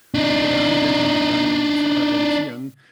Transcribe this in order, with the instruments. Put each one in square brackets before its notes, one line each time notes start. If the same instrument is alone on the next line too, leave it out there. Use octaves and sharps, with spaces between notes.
[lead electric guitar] D4 D#4